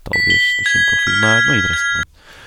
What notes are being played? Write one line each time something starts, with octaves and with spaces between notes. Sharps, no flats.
B6
G7
G#6
F6
G#6
G#6